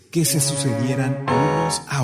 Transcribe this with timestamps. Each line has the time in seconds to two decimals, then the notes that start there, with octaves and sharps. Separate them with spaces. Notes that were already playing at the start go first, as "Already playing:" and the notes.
0.25 C#3 C#5
1.28 E1 G#3 B4 C#5 G#5 A#5